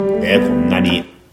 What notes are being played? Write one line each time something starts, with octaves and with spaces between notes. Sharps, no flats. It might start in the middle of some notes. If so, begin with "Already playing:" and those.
Already playing: G3 G4
A3
B3